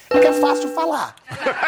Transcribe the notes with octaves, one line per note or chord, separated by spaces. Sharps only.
D4 B4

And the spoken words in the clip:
É que é fácil falar.